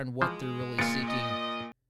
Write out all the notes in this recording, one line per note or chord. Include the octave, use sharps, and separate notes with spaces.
E3 F3 G#3 C5
A#2 B3 F4 A6 C#7
D#5